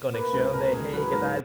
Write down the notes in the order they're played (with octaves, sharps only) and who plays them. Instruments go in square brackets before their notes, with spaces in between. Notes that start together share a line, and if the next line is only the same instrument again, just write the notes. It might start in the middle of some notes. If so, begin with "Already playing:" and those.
[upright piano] A#3 [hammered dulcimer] B4
[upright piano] C#2 [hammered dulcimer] B4
[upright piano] B2 [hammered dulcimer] A#4
[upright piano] C#2 [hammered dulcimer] G#4
[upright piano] F#3 [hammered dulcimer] B4
[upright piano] G#2 [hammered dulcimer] A#4